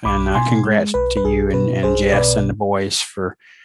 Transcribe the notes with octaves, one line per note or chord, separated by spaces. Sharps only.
B1 B5 D6
B2 G#5 C6
G#3
B1 B4
B4
B1 G#4
B2 B4
B1 G#4 C5
B2 B4 D5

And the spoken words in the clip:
And uh, congrats to you and and Jess and the boys for